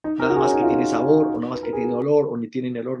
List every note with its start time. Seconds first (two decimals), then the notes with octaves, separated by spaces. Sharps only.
0.04 D#4
0.20 A#4
0.30 F#4
0.35 G#4
0.43 C#4
0.52 D#4
0.62 F4
0.68 D#4
1.08 D#4
1.53 B4
1.63 A#4
1.73 G#4
1.84 F#4